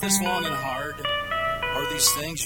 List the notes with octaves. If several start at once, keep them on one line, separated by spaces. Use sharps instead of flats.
G3
B4
D#5
D5
E5
B4
C#6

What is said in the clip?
this long and hard. Are these things